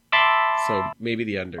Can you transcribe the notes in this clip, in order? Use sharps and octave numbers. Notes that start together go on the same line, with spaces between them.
E5 A5 B5 C6 D6 E6